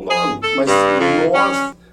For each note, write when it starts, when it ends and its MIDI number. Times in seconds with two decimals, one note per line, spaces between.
0.10 0.33 68
0.42 0.58 69
0.67 0.99 43
1.00 1.24 41
1.34 1.65 61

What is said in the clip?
o nome, mas nós